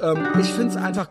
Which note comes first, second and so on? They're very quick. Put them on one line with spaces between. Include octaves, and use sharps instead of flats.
G4 D4 F#4 D#4 F#3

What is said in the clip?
ähm, ich finde es einfach